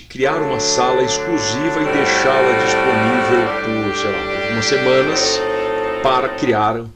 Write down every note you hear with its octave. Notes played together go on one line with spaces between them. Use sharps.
D3 F#3 A3 D4
A2 G3 C4 F#4 A4
A2 G3 D4 G4
A2 F#3 C4 D#4 A4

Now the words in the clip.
criar uma sala exclusiva e deixá-la disponível por, sei lá, algumas semanas para criar